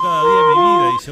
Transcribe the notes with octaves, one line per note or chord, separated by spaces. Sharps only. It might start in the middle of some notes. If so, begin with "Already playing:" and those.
Already playing: C6
A#4
F4